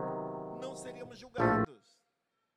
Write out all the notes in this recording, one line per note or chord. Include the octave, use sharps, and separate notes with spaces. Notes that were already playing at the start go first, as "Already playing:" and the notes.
Already playing: C3 D#3 F#3 B3
A#1 A2 F3 A3